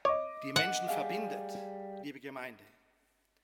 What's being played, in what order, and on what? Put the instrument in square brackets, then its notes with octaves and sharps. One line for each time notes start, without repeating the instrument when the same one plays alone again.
[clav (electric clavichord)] C#5 [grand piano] D#5 D6
[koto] F#5
[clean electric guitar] G3 G#4 F5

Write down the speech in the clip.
die Menschen verbindet, liebe Gemeinde.